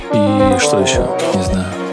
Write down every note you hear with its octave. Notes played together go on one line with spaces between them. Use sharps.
D4
C4
C4
B3
D3
C3
B2
F#3
E3
F#3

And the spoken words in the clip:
И что еще? Не знаю.